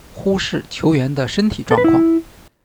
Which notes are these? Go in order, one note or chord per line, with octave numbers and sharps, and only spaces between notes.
A4
B4
E4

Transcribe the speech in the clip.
忽视球员的身体状况，